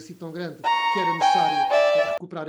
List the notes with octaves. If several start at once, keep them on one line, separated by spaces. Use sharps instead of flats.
A#5 C#6
G5 G#5
D5 E5